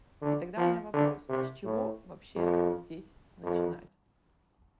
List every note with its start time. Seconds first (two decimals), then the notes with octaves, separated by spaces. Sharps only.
0.22 D3
0.57 F3
0.93 D3
1.29 C3
1.64 A2
2.36 F2
3.43 F2